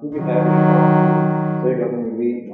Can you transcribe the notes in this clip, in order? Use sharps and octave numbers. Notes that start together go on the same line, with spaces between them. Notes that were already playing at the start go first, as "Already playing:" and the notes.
D#3 F#3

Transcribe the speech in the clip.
We'd be happy to talk to you and tell you about when we meet and